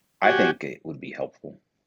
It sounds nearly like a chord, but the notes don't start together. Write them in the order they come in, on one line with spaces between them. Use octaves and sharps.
F#4 G#5 G4